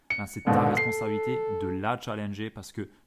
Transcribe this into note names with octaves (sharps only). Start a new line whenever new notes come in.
C#7
D#2 G#2 B2 D3
A4 C7